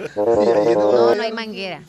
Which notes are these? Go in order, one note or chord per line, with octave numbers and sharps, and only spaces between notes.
G#2
A#2
G#2
A#2
G#2
A#2
G#2
B2
A#2